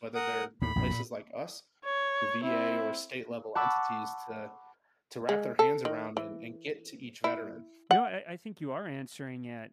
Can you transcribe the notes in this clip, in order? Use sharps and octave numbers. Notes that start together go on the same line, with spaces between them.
A#4 F#5 D#6
D#2 A2 B5
A#1 F2 A2
A#2
C#5
C4 E4
F#5 A5 B5 C#6 D6 E6
G#3
A4
D#3
E3
E4
F#5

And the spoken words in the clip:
whether they're places like us, the VA or state level entities to to wrap their hands around and, and get to each veteran. No, I, I, think you are answering it.